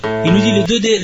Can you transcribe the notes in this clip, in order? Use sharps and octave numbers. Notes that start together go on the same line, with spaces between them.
A2
A2